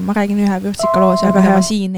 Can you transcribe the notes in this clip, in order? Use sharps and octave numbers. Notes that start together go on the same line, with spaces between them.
E5 C6